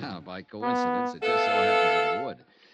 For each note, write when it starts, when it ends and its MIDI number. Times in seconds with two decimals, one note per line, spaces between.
0.63 1.09 59
1.23 2.29 59
1.23 2.29 64
1.23 2.29 69
1.23 2.31 77